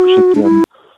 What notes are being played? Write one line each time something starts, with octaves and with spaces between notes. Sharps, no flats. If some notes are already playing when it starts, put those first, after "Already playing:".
Already playing: F#4
D4
E4